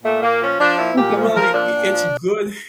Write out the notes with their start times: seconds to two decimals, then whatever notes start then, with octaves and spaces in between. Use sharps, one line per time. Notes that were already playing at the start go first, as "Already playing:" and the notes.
0.03 A#2 A3
0.22 A#2 A#3
0.41 F3 C#4
0.59 F3 D4
0.78 A#2 E4
0.97 A#2 G4
1.16 F3
1.34 F3 A#4
1.53 A#2 D4
1.73 A#2
1.91 F3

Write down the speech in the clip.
well, it, it's good.